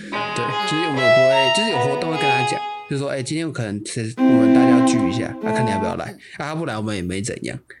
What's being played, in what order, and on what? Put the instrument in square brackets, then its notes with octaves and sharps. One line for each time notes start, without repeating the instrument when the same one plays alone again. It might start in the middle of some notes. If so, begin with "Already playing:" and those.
[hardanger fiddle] G#3
G#4
E5
A#5
B3
G#4
[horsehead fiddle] C4 E4
A3